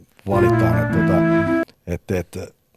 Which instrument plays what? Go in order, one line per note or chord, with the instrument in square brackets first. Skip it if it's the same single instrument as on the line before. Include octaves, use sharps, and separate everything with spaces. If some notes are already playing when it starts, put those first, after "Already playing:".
[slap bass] A#1 A#2 A3 [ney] F4
[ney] E4
D4
[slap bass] G2 E3 A3 C4 [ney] E4
[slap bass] C4 [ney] E4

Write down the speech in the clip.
valitaan. Että tota, et, et,